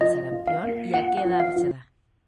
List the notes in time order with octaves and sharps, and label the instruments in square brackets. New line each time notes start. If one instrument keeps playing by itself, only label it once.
[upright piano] F3 [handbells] D#5
[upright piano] F4
[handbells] F5
[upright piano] A#3
[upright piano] F4 [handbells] F#5
[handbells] F#5
[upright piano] F3
[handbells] F5
[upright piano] F3